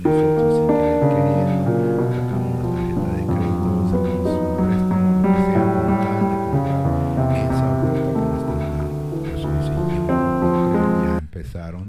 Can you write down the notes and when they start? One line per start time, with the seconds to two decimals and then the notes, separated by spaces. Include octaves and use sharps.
0.05 D#3
0.36 A#3
0.69 D4
1.01 C#3
1.35 F#3
1.66 A#2
1.98 B2
2.32 G3
2.63 F3
2.96 G2
3.29 F2
3.61 F#3
3.93 B3
4.25 D#4
4.58 F#3
4.91 F#3
5.24 G3
5.55 A2
5.88 G3
6.21 G3
6.52 C#3
6.85 E2
7.17 C3
7.50 C3
7.83 D#3
8.15 A3
8.48 D2
8.80 D2
9.12 E3
9.44 D2
9.77 F3
10.09 C4
10.42 F3
10.74 G#3